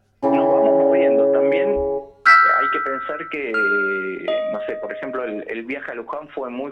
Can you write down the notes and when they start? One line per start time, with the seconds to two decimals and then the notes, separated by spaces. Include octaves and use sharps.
0.22 C#3 E3 G5 A5
2.26 E6 F6 G6 B6
3.54 F6
4.28 D#5